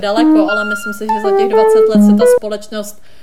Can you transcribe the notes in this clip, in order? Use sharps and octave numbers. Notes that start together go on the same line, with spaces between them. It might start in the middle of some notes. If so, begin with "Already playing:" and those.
D#4
F6
A5
G4
A4
G#3
B4